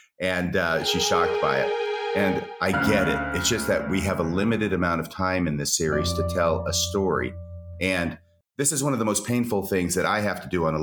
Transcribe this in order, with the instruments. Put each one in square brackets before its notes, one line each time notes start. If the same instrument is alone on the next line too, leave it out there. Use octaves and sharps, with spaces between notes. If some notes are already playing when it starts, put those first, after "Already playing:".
[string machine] G#4 A#4 G5 G#5
[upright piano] D2 C#4 F5 F6 F#6
[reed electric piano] F2 D5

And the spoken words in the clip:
And uh, she's shocked by it. And I get it. It's just that we have a limited amount of time in this series to tell a story. And this is one of the most painful things that I have to do on a